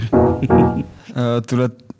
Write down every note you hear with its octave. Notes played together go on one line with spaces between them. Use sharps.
F#1 E2 B2 F#3 A#3
F#1 E2 B2 F#3 A#3